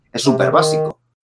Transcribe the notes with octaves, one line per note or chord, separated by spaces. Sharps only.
C3
C3
D#3